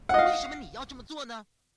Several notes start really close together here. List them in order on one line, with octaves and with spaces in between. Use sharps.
F#5 D#5 F5